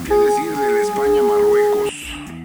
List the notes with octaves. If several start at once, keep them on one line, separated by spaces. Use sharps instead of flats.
G#4